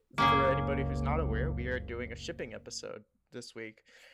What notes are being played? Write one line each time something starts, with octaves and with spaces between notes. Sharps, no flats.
F#1 C#2 A#3 C#4 G#4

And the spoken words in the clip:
for anybody who's not aware, we are doing a shipping episode this week